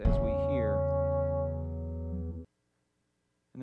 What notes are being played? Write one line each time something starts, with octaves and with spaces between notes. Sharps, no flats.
E2 C#3 F#3 C#4